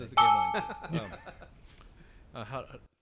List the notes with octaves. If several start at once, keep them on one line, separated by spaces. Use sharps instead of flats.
G#5 A5 D6 E6 C#7 G7